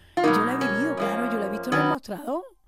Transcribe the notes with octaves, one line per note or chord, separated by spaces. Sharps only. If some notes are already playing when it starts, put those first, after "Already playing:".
F4
B2 F#3 A#3 D#4
C#4
F#2 F3 A#3
D#3 F#3 B3 C#4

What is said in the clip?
Yo la he vivido, claro, yo la he visto en el mostrador.